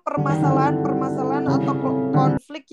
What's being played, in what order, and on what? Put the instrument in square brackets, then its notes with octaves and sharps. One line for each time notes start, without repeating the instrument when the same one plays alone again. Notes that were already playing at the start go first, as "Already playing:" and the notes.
[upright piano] D3 [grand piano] G3
[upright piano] D#3
D3
[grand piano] C4 E4 A4
G3
C4 E4 A4
[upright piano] C#3 [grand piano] G3
[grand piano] C4 E4 A4
[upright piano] D3 [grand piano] G3